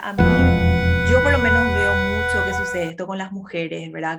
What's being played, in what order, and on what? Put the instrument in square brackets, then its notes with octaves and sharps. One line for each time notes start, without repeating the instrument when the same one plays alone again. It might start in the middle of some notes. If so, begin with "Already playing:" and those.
[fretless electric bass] E1 F2 [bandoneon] B4 F#5